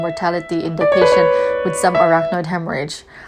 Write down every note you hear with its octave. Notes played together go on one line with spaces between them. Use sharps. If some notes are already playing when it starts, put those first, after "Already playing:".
Already playing: E5
D5
C#5
B4
C#5
E5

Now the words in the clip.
mortality in the patient with subarachnoid hemorrhage.